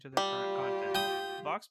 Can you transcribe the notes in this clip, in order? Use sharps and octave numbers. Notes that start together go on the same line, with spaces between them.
G3 F4 G4
G5 D#6